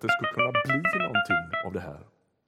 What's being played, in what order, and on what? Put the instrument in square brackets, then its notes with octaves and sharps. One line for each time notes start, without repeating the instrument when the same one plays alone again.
[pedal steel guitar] F5
D#5
D5
D5
E5
E5
D#5
E5
F5
F5
E5